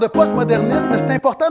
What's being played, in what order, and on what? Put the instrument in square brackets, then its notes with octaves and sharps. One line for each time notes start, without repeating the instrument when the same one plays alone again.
[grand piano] G#3 [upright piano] C4 D#4
[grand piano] D#3
[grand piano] G#3 [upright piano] C#4 F4
[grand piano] C4 [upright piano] D#4 F#4
[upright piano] D#4
[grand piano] D#3 [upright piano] C#4 F4